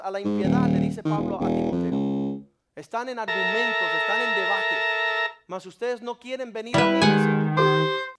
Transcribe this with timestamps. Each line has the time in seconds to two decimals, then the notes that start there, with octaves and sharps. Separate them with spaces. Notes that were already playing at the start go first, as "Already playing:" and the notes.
0.24 G#2
0.44 D#1
1.05 D#3
1.17 E1
1.40 E1
1.72 F2
1.92 C#2
3.28 A4 A#4 E5 A#5
6.74 G3 E4 B4
7.02 D#3 G#3 G4 F#5 G#5
7.57 G4 C5 D6